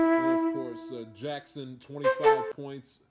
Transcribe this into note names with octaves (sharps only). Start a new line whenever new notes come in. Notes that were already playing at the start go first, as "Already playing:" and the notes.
Already playing: E4
C5
A4